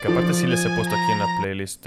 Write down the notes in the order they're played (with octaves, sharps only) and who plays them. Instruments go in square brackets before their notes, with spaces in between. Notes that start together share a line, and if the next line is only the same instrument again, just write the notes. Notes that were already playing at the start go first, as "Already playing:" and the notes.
Already playing: [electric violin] D5
[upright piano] F3
[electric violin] G#5
A#5